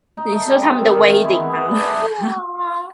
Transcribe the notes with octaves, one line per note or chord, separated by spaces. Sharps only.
D#4
A3
G3
C4
D#3
D#3
G#3
E4
B3
B3
D4
A3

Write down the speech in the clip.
你说他们的 wedding 吗？对啊，